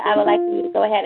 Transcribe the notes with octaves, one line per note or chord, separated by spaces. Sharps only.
G#4
D4
F4